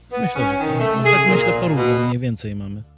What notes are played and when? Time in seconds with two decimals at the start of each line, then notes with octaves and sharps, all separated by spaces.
0.11 B3
0.35 C#4
0.58 D#3
0.79 A3
1.03 G#4
1.25 A#2
1.75 B2